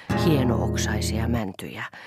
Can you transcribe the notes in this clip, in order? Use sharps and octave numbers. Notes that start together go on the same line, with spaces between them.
E2 A#2 G#3